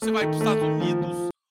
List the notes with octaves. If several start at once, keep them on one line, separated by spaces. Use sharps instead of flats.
A3
D#3
A3
D#3
F3
F3